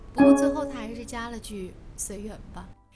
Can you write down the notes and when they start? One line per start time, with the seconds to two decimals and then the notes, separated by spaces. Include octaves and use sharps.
0.18 C#4 G#5